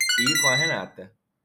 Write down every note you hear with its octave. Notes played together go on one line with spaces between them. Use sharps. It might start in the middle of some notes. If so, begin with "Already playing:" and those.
C7
F#6
B6
F6
B6